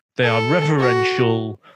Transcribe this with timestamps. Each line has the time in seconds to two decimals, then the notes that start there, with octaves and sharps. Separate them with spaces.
0.23 A4
0.79 F#4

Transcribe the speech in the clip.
They are reverential.